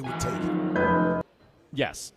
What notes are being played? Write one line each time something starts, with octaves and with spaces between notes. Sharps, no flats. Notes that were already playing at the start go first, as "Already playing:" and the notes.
E3 F#4 G#5
F#2 D#3 F3
F1 B4 G6